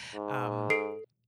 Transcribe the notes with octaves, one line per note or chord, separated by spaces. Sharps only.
G#2
A4 C7 D7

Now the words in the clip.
um,